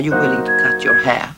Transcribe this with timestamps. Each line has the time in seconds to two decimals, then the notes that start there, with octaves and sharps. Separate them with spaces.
0.11 F#3 A#3 D#4 F#4 C5 F#6
0.48 G#6
0.86 G#6